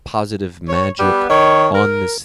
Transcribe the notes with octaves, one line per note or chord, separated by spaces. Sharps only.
C#5
G3 B3
D#3 C#5
A#4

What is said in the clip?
positive magic on this